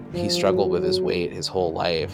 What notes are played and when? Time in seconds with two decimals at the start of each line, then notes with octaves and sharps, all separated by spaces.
0.14 F3
0.46 F#3
0.78 F#3